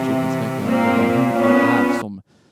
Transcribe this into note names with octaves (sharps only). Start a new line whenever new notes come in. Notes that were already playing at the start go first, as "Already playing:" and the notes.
Already playing: C3 E3
A#2 A#3 C4
B3 C#4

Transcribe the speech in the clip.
kyrkans väggar eller vad, Mm. hur man är som